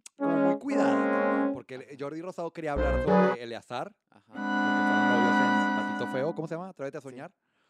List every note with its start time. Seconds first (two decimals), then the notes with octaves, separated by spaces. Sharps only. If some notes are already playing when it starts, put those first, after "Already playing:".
0.21 G#3 C#4
0.72 G#3 A#3 C4 C#4
2.76 B1 C5
3.07 F#3 G#4 B4 D5
4.37 G#3 C4 D4 F#5 B5 F#6